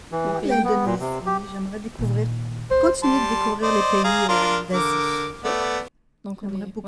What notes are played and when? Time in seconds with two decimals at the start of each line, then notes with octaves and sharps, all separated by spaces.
0.12 E3
0.51 G5
0.64 B3
0.85 A#2
1.00 C3
1.26 G4
1.99 A#2 D#3
2.71 C#2 C5
3.03 G3 A5 C6
3.63 C5 D5 D#5
4.04 G#4 F5 A#5
4.29 D4 F4 A#4
4.73 D3 A#4 D6
5.44 A3 B3 D5